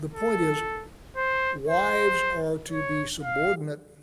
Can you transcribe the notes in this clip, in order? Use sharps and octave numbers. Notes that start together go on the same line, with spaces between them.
A4
C5
C5
C#5
F5